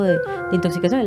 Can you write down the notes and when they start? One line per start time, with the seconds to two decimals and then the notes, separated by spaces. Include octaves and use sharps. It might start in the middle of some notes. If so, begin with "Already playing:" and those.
0.06 C5
0.16 B4
0.26 G4
0.36 F4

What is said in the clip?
de, de intoxicaciones.